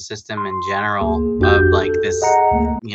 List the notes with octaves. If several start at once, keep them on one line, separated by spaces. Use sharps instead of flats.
C6
D2 A#3 G#4
G#1 F2 D4 F#4 G4 G6
A4
G#4 D#5 F#5 A#5 C#7
D2 A3 A#3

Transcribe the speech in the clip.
system in general of like this, you